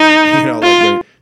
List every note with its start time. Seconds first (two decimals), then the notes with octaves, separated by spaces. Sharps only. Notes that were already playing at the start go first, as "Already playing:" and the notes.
Already playing: D#4
0.63 F4